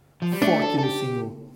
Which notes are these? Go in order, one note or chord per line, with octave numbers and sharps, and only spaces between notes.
F3
G3
A3 D4
A4
A4
G4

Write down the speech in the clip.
Foque no Senhor.